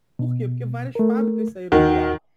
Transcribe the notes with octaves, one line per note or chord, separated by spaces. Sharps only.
B2
A3 A#4
D#2 D#3 F#4 F#5